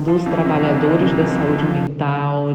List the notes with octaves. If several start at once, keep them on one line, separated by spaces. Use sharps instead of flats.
F3
F2
C3
G#3
F3
C3
F2
F3
F3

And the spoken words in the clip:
dos trabalhadores da saúde mental,